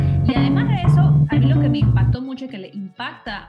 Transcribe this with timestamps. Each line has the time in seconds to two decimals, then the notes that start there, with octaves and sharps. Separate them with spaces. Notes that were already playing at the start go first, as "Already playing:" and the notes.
Already playing: F#1 E2 C#3
0.29 C4
0.36 F1 F2 C#3 C#4
0.83 E1 D2 D3
1.32 D2 C3 D4
1.44 C#4
1.56 D4
1.81 C2 A#2